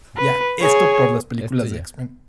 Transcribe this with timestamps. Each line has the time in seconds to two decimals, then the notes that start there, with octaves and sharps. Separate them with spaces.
0.17 B4
0.61 G#4 C#5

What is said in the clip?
ya, esto por las películas de X-Men.